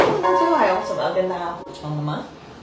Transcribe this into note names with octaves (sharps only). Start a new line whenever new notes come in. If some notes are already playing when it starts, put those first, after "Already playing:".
C#5 A#5 C6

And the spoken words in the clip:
那最后还有什么要跟大家补充的吗？